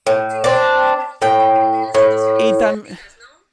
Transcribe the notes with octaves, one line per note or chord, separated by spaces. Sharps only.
A2
C4 D4
A2 G5
A2